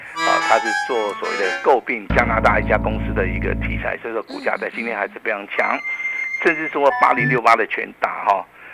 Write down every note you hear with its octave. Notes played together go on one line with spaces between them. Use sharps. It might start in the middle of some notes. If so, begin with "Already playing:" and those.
E3 B5 D6
A4 F#5 G#5
G5 G#5
A3 C#6
A3 B3
C#4 F4 G5
A1 G2
D6 C7
F#5 B5 A6
D3 B3 A6